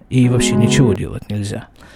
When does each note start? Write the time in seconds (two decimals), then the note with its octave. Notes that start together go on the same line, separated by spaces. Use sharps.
0.23 F#3 B3
0.38 G#3
0.52 C#3 G#3
0.66 B3
0.80 F#3